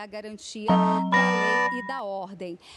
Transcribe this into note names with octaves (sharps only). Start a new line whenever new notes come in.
F#3 A3 D#4 A#5
B3 D5 A5 B5 A#6